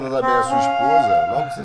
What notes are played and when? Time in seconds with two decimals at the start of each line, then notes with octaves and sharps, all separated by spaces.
0.21 C4
0.50 C#4 F5
0.79 C#4